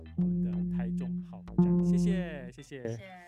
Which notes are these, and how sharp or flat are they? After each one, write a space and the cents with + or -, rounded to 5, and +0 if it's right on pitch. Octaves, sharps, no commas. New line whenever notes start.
F3 +20
F3 +10